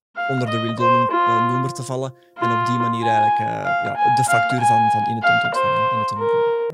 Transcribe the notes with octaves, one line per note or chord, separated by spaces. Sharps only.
F5
D#5
C5
F4
F4
G#5
F5
G#5
F5
G#5
F5
C5
A#4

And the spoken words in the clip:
onder de Real noemer te vallen en op die manier eigenlijk ja, de factuur van, van Inetum te ontvangen, Inetum Real. Oké.